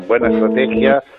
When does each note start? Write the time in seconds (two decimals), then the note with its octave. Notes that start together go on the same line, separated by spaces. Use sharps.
0.21 A3 E4 A#4
0.72 A3 E4 A#4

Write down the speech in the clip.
Buena estrategia,